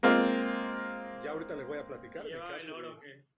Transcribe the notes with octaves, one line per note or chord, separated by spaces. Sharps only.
G#3 A#3 C4 F4